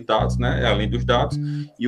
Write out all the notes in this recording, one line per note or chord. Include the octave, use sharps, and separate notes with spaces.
B1
D3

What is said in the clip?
dados, né? É além dos dados. E